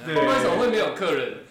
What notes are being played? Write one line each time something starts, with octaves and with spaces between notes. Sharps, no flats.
D4 D#5 B5